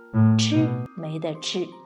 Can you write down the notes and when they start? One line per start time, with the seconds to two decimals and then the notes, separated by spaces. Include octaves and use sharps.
0.14 A2
0.54 B2